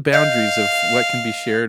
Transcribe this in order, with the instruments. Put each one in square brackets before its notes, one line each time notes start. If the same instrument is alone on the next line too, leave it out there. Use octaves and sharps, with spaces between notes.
[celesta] D#5 G6 [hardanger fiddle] F5